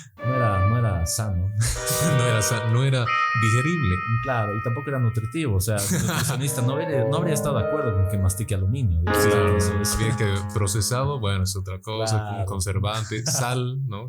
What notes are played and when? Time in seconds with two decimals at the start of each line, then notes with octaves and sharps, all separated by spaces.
0.20 D5
1.76 D#4 G4 A#4 B4 D#5
3.06 D#6 E6 A#6 C7 D7 D#7
6.42 D#3 G3 C4
6.69 C5 C#5 A5
6.89 A2
7.19 D3 D#3 G#3
7.58 D#4 A4 A#4 D#5
9.07 G#2 G#3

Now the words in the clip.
no era, no era sano. no era no era digerible. Claro, y tampoco era nutritivo, o sea, el nutricionista no, habría, no habría estado de acuerdo con que mastique aluminio, digamos. Claro, entonces, había que procesado, bueno, es otra cosa, conservante, sal, ¿no?